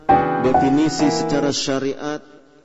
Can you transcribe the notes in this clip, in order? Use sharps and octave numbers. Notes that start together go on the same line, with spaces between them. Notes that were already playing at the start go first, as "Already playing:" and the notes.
C#3 E3 B3 D4 F#4 G5
F#5
E3 A#3 E4